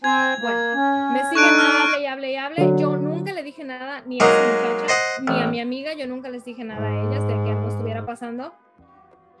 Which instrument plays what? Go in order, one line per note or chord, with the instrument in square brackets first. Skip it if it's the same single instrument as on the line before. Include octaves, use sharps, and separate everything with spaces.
[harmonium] C4 C5 G#5 [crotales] G#6
[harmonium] A#3
C#4
[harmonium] D4 D#4 A4 [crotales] C#6 F#6 D7
[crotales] F6
[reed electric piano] D3 F#3
[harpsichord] F#3 G#3 A#3 D#4
C5 D#5 F#5
A1
[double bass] G#2